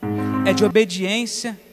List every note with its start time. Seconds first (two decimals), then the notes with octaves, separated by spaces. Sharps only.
0.03 G#2
0.18 C4
0.34 C4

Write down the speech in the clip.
é de obediência